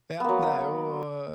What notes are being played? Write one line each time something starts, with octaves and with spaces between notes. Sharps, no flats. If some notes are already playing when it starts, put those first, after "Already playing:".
F#3 A#3 B3